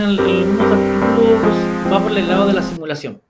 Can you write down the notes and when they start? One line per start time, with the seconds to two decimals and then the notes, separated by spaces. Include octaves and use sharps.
0.18 G2 G3 C4 G4 A#4
0.60 G2 G3 C4 G4 A#4
1.01 G2 G3 C4 G4 A#4
1.43 F3 G#3 C4
1.85 F3 G#3 C4
2.27 F3 G#3 C4